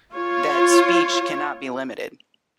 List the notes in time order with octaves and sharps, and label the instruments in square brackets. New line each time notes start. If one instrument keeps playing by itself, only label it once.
[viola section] F4 C#5